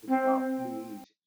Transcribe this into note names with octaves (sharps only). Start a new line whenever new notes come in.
C4